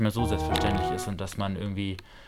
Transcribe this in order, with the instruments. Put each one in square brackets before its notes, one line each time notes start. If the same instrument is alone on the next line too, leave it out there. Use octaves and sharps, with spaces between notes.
[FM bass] D#2 [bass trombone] D#3 [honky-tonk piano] G5
[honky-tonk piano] B2 F#4 F#5 [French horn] E3